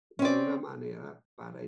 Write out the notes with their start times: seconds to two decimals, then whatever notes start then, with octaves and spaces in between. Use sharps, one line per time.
0.19 C#4
0.22 C4
0.25 D5